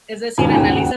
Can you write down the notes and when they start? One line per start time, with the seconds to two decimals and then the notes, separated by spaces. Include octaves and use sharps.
0.38 E1 D#2 C#3 G#5
0.54 G5
0.69 F#5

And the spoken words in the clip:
Es decir, analiza